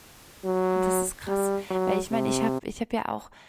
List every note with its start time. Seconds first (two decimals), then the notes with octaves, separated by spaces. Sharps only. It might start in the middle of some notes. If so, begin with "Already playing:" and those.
0.45 F#3
1.28 G3
1.70 F#3
2.11 C3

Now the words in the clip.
Und das ist krass, weil ich meine, ich habe ich habe ja auch